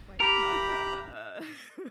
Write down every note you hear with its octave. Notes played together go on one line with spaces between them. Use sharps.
G4 A#4 A#5 B5